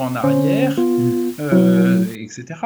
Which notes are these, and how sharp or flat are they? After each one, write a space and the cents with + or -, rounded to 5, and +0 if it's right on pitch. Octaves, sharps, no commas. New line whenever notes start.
D3 +0 C#4 +0 C5 +0
B3 +0 F4 +0
F#3 +0 E4 +0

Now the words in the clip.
en arrière, mm. euh, etc.